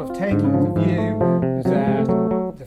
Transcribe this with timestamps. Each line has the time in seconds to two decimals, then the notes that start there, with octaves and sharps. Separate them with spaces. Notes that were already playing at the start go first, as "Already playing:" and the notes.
Already playing: C4
0.10 F4
0.31 G#2 D3
0.44 C#3
0.54 D3 F3
0.76 G#2 E3
0.98 A3
1.21 C3 F3
1.42 C3
1.65 C3 F#3
1.75 G#3
1.86 C3 G#3
1.97 A3
2.09 F#3 A3
2.31 F#3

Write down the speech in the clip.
of taking the view that the